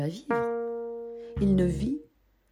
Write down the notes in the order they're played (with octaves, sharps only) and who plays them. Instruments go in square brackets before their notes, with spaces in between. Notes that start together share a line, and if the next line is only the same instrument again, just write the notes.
[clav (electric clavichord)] A#3 [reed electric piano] A#4
[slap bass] C#2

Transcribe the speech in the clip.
à vivre. Il ne vit